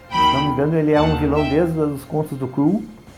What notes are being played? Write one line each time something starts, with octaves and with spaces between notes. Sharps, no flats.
D#2 D#3 F#3 G5 B5
D#2 D#3 F#3 F#5 A5
E5 G5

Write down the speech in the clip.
se não me engano, ele é um vilão desde os contos do Cru.